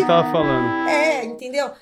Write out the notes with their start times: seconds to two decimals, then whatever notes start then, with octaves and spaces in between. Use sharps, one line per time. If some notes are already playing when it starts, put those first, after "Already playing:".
Already playing: B3 D#4
0.13 D#3
0.36 G2 C4 E4
0.59 G2
0.83 D#3
1.06 D#3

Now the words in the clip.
tipo- tava falando. é, entendeu?